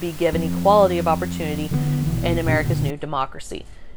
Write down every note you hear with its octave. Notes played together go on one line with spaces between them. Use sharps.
F2
D3 E3 G3 B3
A#1 B2 E3
F#2 B2 D4
A1 A#2 D3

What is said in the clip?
be given equality of opportunity in America's new democracy.